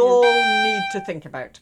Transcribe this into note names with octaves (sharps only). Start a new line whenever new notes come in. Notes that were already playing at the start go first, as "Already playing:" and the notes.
G5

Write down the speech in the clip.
all need to think about.